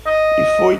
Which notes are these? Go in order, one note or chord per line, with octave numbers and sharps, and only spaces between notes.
D#5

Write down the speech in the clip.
E foi,